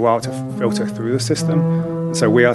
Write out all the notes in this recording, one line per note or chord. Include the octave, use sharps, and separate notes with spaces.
C3
G#3
A#2
E3
E3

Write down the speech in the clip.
while to filter through the system. And so we are